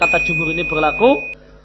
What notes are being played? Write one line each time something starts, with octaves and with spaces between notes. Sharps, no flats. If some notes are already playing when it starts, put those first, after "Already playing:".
D#7